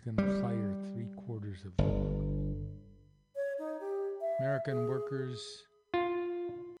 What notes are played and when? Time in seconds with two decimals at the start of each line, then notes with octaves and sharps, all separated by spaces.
0.18 G3
1.78 G1
3.36 C#5
3.59 D#4
3.81 G4
4.21 E5
4.68 G#4
5.94 F4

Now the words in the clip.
going to fire three quarters of the workers. American workers